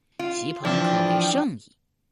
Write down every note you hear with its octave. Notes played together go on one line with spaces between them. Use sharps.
F4
E3 F3 D4 G5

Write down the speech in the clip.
：“席鹏可谓圣矣。”